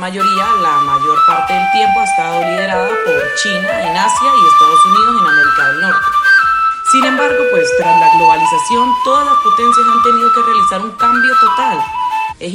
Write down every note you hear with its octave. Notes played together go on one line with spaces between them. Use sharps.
E6
D6
E6
G5
G5
G5
E5
D5
B4
A4
B4
D5
E5
A5
B5
D6
E6
D6
G6
E6
G6
D6
D6
D6
G6
E6
E6
D5
B4
A5
B5
D6
E6
D6
E6
E6
D6
E6
G6
E6
B5
A5
A5
B5
A5